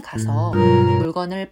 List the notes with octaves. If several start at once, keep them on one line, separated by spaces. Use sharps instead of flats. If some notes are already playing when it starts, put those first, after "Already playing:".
A2
G2 B2 F#3 F4 A#4